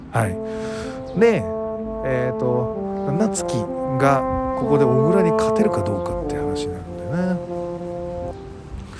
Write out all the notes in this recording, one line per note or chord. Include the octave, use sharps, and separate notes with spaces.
A3
C4
A3
A3
G3
F3
C4
A3
A3
F3
D3
F3
F3
F3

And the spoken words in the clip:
はい。でえっ、ー、と夏樹がここで小倉に勝てるかどうかって話になるんだよね。